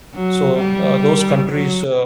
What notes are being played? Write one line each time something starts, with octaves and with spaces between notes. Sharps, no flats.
F#3
G3
F#3